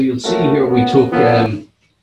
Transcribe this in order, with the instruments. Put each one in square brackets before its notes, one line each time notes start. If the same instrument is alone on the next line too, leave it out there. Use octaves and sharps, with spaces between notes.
[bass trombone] A3 [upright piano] A#3 C#4 F#4 A#4
[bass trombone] B3
[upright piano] F3 A#3 C#4 F4 A4 [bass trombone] B3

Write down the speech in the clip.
you'll see here we took um,